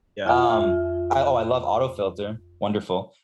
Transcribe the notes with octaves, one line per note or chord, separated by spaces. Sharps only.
F2 F4 E5